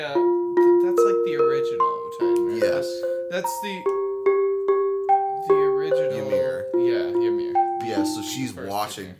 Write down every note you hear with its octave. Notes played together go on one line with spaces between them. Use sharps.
F4
F4
A#4
A#4
C6
F4
C5
C5
A#5
G4
G4
G4
G5
G4
C5
C5
F4
F4
G5
D#4